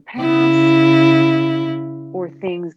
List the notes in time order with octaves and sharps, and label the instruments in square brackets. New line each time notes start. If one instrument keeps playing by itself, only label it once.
[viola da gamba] C#3 E4